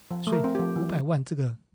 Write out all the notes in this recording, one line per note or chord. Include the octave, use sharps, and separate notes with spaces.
F3
A3
A#4
C4
F3 G4
E3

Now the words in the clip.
所以五百万这个